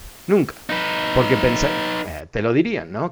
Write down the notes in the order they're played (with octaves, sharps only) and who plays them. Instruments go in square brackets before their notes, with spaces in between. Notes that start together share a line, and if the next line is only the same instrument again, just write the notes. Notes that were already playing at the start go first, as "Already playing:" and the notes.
[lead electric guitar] D#4 B4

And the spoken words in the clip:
Nunca. Porque eh, te lo dirían, ¿no?